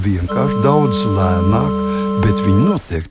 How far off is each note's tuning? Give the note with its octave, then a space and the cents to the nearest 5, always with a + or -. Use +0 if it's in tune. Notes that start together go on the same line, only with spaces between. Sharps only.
G3 +0 A4 +0 C6 +0